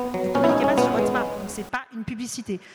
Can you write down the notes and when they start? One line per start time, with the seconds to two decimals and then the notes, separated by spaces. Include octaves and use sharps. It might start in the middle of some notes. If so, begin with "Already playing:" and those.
Already playing: B3
0.14 F#3
0.35 A#2 C#4
0.44 E4
0.49 D#4
0.57 G#3
0.64 C#4
0.78 A#2 B3
0.99 G#3